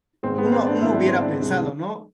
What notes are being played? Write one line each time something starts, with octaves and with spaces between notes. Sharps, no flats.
G#1 G#2 G#3 C4
B3
C4
D4
G#1 G#2 G#3 E4
D4
C4
D4
C2 C3 G#3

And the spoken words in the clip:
uno, uno hubiera pensado, ¿no?